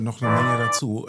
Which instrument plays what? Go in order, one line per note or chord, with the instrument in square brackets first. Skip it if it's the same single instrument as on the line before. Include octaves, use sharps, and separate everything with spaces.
[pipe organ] G#2 E3 D5